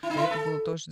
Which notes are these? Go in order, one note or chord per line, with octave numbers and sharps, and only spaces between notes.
E4
D#4
E4
B4
A4